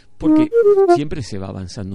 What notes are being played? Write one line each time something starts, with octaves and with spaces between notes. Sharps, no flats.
D#4
A#4
G#4
G4
F4